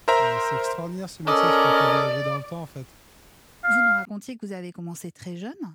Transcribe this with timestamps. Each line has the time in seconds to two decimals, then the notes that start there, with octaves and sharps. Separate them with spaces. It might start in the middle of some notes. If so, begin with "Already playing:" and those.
0.08 A#4 C5 E5 A#5
1.28 C#4 A4 A#4 D5 D#5
3.64 F5